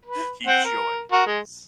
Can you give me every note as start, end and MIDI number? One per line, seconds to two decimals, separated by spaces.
0.05 0.31 71
0.47 0.62 60
0.47 0.62 78
0.65 1.01 70
1.12 1.24 66
1.12 1.24 70
1.27 1.39 56